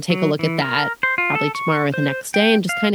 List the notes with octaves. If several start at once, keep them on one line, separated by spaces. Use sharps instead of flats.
F#3
E3
A#4
C5
F4
A4
C#6
C5
G5
F5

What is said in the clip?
take a look at that probably tomorrow or the next day and just kind